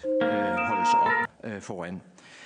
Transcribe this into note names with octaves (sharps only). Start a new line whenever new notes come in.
D#4 C5
A#3
D#6 D7 E7
A#5
A4 A#4 B5